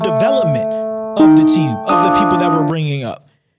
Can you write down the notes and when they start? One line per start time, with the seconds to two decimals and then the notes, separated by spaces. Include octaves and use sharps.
0.01 A3
1.20 D#4 G5
1.89 F3 D4 D#6